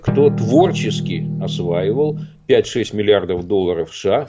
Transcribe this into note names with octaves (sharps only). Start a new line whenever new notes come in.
A#2 D#3 G3 G#3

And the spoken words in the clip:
кто творчески осваивал 5-6 миллиардов долларов США.